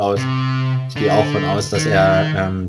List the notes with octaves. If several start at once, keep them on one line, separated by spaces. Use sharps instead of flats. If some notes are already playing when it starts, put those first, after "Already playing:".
C3
D3
D#3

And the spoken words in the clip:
aus. Ich gehe auch von aus, dass er ähm,